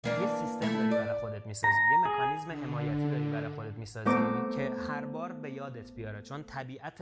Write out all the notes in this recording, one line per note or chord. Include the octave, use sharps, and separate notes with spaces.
E3 A#3 D4
A3 E4
D5
A#5
G#4
D3
A3 B3 C5 A#5 C6 D6